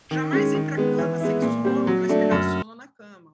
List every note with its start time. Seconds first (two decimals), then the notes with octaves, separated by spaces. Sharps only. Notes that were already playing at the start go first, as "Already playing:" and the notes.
0.11 D#3
0.33 G#3 C#4
0.55 D#3
0.77 G#3 B3
0.99 E3
1.20 G#3 B3 E4
1.42 A#2
1.65 G3 C4
1.87 F#3
2.09 A3 D4
2.31 F#2